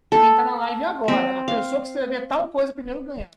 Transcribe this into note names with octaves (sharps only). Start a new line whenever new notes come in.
A4
C4
F5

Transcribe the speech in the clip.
Quem tá na live agora, a pessoa que escrever tal coisa primeiro ganha.